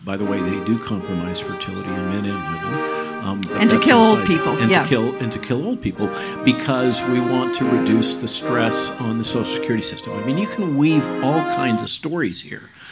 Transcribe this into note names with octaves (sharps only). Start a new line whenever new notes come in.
D#3 G#3 C4 D#4 G4
G3 A#3 D#4 G#4
G4
F3 C4 D#4 G4
G4
D#3 A#3 D#4
G#3 C4 D#4 G4
G3 C#4
G#3 D#4
D#3 G3 A#3 G4
D#4
F3 C4 D#4 F4
D#3 G#3 C4
D#3 G3 C4 D#4 G4
F3 C4 D#4 A#4
F3 A#3 D#4 C5
F3 C4 D#4 G#4
F4